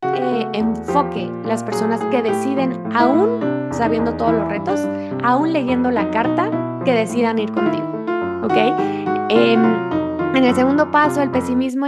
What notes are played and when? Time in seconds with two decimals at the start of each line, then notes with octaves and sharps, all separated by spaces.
0.02 C#3 F#4
0.13 G4
0.22 F#4
0.32 A3
0.60 E2
0.88 F3 G4
1.16 A#2
1.45 A#2
1.72 F#3 G#4
2.01 A2 G#4
2.28 A2 G4
2.57 F3
2.85 A2
3.00 E4
3.13 A2
3.41 C3 D4
3.71 E2
3.84 D#4
3.99 E2
4.27 E3 E4
4.55 G2
4.69 D4
4.83 G2
5.11 C3
5.39 G3
5.68 F2
5.95 F#3 D#4
6.24 B2 D#4
6.52 B2 E4
6.81 F3
7.09 A2
7.38 A2
7.57 F4
7.65 D#3 E4
7.93 A3
8.07 F4
8.21 F#2
8.49 D#3 F#4
8.78 G#2 G4
9.06 G#2 F#4
9.35 C3 F4
9.55 F#4
9.64 F#3 F4
9.91 F2 D#4
10.19 D#3 F4
10.48 F#2
10.76 F#2
11.04 C3 F4
11.33 F2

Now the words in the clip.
eh, enfoque las personas que deciden aún sabiendo todos los retos, aún leyendo la carta, que decidan ir contigo. ¿Ok? Em, en el segundo paso, el pesimismo